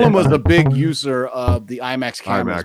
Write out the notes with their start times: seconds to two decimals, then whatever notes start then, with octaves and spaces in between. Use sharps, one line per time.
0.05 D#3
0.25 C#3
0.45 F#2
0.58 D#3
0.66 C#3
1.48 F#2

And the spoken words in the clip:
Nolan was the big user of the IMAX cameras.